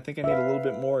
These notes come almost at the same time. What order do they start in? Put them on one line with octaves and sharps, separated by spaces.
E5 B4 F5